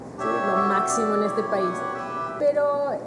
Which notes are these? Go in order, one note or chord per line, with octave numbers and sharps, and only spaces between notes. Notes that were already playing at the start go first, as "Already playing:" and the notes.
D4 G4 C#5 E5
F#4 A4 E5 G5
D4 A4 D5
E4 G4 C#5
B3 D4 G4 C#5 F#5
G4 B4 E5 G5